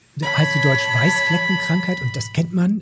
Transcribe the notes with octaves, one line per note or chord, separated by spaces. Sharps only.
C#5 A5 B5